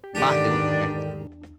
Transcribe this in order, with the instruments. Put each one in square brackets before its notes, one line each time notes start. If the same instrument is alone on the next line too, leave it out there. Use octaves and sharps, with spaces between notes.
[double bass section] G#2 D#3 [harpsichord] D3 G4 [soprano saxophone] D4 [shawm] D5